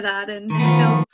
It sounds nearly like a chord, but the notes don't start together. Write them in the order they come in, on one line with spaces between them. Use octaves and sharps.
D#3 A3 B3 F3